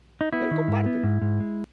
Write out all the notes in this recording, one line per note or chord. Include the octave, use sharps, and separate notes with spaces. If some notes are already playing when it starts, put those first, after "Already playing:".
D#4
B3 E4
D#3
G#2
B3
G#2
G#2
G#3